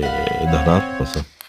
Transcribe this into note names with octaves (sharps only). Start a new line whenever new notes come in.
F5 F#5 B5
C4 C#5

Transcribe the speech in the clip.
だなとかさ、